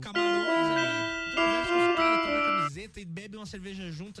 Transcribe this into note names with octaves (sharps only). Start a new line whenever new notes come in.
F4 F6 B6 F7
E4
G6 B6 E7 G7
E4 D6 F6 C7 F7
F4
E4 E6 B6 D7
D4